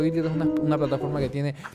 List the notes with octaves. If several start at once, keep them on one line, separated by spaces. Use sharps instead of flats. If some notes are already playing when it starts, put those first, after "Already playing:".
Already playing: B4
D4
D#4
F#4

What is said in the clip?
BitGet es una, una plataforma que tiene